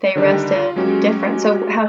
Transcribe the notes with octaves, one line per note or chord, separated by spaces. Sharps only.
D3 D#3 G3 D4 D#4 G4
F4
F#3 G#3 A#3 C#4 F#4 G4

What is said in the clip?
they rested different. So how